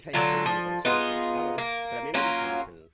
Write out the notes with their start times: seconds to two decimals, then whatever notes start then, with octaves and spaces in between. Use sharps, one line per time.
0.13 D3 F#3 F4
0.46 F3
0.85 B3 D#4 F4 G#4
1.58 A#3
2.14 F#3 A#3 C#4 F4